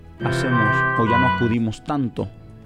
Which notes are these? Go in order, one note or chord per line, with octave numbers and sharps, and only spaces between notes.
C3 E3 F4 G6
G4 C6
F#2 B4 B5 F#6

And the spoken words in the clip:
hacemos o ya no acudimos tanto,